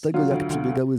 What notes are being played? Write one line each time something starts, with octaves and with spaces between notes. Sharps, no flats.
F#3 F4
D2
D2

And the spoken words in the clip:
tego, jak przebiegały